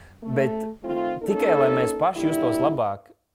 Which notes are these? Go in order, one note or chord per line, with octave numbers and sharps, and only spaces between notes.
A3
D#3 A3 C4 F4
A#3 C#4 D#4 A4
A#2 D3 G3 E4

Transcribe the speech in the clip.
Bet tikai lai mēs paši justos labāk,